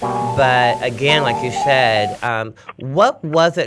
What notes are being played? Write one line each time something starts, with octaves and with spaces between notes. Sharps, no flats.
B2 G3 A#3 G#5
G5
G#5
A5
A#5
A5
G#5
A5
D3 G3 A#3 A#5
G#5
A5
G5
G#5
G5
F#5